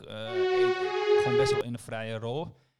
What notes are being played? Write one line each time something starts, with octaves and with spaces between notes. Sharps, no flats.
F#4
G#4